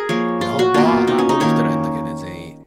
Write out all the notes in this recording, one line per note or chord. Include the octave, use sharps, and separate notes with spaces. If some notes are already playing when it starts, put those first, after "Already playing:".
Already playing: G#4 A#4
F3 A#3 C#5
F4
F#4
B2 A#3 F4
D#4
C#4
D#4
D#3 A#3 C#5